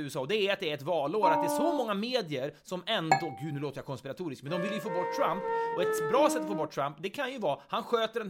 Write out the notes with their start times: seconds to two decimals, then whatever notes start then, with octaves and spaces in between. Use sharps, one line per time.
1.23 D4 G5 A#5
3.12 G5
4.49 C#5 D5
4.87 A#4 C5
5.44 A#4
5.80 A4
6.16 D#4